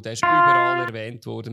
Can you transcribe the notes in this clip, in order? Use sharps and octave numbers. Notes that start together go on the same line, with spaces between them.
F4